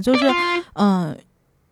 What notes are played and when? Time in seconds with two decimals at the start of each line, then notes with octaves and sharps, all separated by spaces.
0.15 D5
0.22 E5
0.29 F4